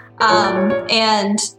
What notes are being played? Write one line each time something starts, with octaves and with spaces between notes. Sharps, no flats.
A#4
A#1 A#2 F3 A3 C#5
D5
C#5
C#5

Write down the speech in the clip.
Um, and